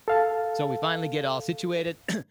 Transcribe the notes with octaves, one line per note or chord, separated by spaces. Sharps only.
A4 F5 A5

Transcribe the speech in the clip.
So we finally get all situated.